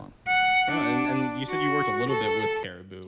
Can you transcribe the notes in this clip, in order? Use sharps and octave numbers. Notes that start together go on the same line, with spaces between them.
F#5
D4
F#4
A4